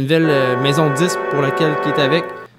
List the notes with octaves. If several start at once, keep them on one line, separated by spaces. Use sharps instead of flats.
F2 B2 F#3 G3 A3 F#4